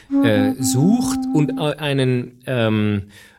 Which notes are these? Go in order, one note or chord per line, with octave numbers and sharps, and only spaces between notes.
C#4
C4
C4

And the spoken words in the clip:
äh, sucht und einen ähm,